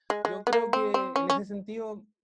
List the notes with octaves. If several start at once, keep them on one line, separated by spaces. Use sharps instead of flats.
G#3
G#3
B3
A#3
C4
C4
C#4
C#4